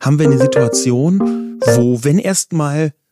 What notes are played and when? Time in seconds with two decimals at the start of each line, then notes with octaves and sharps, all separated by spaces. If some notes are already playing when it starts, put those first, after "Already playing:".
0.25 C4 G4 A#4
0.40 C5
0.56 A#4 D5
0.72 C4 G4
1.20 A#3 G4
1.62 C5
1.67 A#3 A#4 D5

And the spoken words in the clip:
haben wir eine Situation, wo wenn erstmal